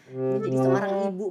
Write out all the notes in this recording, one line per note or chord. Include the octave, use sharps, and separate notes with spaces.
C3
C3 A4
G4
F#4
G3 G4
F#4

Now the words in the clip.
menjadi seorang ibu